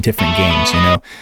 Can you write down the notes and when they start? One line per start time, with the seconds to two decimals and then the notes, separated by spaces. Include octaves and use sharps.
0.19 A3
0.50 B3
0.73 B3 D#5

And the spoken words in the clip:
different games, you know.